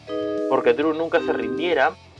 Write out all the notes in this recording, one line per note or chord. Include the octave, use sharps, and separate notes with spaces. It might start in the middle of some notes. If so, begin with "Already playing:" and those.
D#4 G#4 B4 D#5
C4 D#4 G4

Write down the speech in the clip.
porque Drew nunca se rindiera,